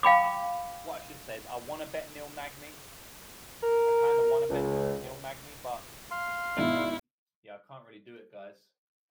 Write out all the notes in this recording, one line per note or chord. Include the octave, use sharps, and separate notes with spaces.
F5 G5 B5 D6
A#4
C#2
F5 C6
G#1 B2 D4 E4